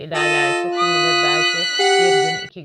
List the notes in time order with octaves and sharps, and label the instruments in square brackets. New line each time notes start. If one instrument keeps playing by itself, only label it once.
[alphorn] F4 [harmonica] A4 D#5
[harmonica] D#6 [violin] F#6 B6
[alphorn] G4 [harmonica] F#5